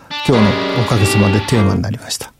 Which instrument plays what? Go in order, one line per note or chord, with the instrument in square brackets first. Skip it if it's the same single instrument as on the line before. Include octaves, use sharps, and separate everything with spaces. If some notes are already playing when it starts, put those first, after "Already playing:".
[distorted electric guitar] D4
[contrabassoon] F#2 [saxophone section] C#3 G3 G#3 [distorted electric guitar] C#4 D4
[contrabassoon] B1 [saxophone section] G2 E3 G4
[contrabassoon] A1 [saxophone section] A2 A#3